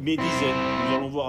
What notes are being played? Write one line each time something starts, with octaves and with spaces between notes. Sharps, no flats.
C4 E4